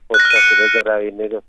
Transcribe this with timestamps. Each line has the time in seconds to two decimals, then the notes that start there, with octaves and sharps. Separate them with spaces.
0.14 F#6
0.20 A#6
0.25 F6
0.30 D#7
0.36 C#7